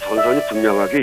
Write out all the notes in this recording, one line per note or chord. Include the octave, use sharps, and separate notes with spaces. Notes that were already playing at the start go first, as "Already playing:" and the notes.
Already playing: D5
E5
C#5